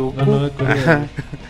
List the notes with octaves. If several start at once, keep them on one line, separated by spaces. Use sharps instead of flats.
C#3
C3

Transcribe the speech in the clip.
Goku? No, no me acuerdo. Ajá.